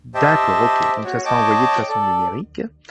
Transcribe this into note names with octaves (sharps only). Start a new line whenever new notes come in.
G4 C5 D#5 E5 G5 A5
F#4 C#5
C#5 D#5 G5 A5 D6
A4 D5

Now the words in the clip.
D'accord, ok. Donc ça sera envoyé de façon numérique